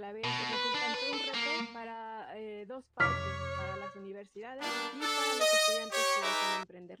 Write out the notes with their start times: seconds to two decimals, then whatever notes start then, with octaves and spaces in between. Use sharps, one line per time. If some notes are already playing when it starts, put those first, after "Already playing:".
0.24 B2
0.53 B4
0.74 D4
0.94 B4
1.13 A4
1.34 A#3
3.00 F2 C3 C#5 D6 F6 B6
4.60 G3 A#3 B3 D4
5.00 D4 A4
5.40 D#5
5.91 G4 C#5
6.22 D#4 G#4 B4 E5 A#5 D6